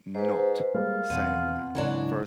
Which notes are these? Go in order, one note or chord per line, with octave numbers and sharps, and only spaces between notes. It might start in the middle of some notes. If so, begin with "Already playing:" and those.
G#2 B4 C5
G3 G#3 A#3 F4
E2 B2 C4 F#5
G#2 C#3 E3 F#3 D4